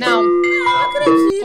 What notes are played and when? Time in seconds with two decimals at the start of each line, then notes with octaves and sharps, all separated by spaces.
0.06 F4
0.44 C7
0.66 B5
1.06 E4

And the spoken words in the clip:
Não, Ah, eu Acredito.